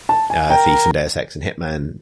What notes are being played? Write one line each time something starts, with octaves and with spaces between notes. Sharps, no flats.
A5
G#5
A#4 G5